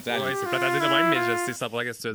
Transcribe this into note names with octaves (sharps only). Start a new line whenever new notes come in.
G4
F4
E4
F4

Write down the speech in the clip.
Ouais, c'est plate à dire de même, mais je sais sans ce que tu veux